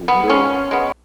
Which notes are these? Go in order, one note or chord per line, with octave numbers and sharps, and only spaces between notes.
B3
F3 C#4
G#3 B3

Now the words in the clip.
will